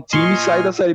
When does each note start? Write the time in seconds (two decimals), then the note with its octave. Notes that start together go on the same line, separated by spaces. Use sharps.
0.13 A#2 D#5 G#5 C6 C#6 F6